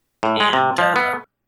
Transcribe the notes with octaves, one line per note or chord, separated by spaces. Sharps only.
A2
G#3
C3
F3
B3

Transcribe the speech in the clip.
and uh,